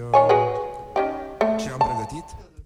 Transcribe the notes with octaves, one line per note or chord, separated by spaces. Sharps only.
D#3 C#5 G#5
F#4 G#4 B4
C#4 D#4 G4
A3
A5